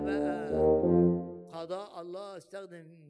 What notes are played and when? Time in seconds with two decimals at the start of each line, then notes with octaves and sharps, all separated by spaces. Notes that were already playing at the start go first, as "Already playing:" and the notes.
Already playing: D2 D3
0.49 D#2 D#3
0.82 F2 F3